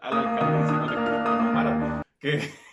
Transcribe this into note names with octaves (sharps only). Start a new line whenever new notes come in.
A#3 D#6
A#3
D#3 D#6
D4
D4 D#6
D4
F6
A#3
D4 F6
A#3 D#6
A#3
D#2
D#2
D4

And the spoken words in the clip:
al alcalde diciéndole que no mamara que,